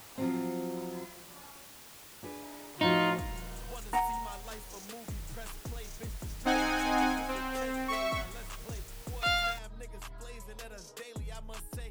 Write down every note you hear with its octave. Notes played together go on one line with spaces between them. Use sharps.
F3 F#3 C4
D4 G#4 B4
A2 F3 D#4 F4 F#4
F#5 A#5
C4 D#4 F#5 G#5
C4
E5 C#6
F5